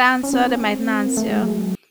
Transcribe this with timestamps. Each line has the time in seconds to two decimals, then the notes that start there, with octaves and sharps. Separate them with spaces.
0.23 C#4
0.33 C4
1.06 A#3
1.17 A3
1.29 G#3
1.42 F#3